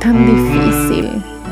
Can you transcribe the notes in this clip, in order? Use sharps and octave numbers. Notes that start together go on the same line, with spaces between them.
B2
D3